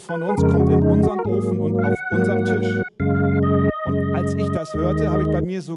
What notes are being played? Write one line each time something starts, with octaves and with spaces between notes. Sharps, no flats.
B4
G#4
F2 C#3 G#3 A#4
F#4
D#4
F#4
A#4
G#2 F#3 A#3 G#4
F5
F#5
G#2 F#3 A#3
F#2 C#3 G#3 F5
D#5
F#2 C#3 G#3
D#2 D#3 G#3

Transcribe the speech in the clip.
von uns kommt in unseren Ofen und auf unserem Tisch. Und als ich das hörte, habe ich bei mir so